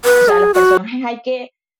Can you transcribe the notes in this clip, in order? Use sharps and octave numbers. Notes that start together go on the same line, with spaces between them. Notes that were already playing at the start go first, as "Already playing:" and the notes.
B4
G#4
F#4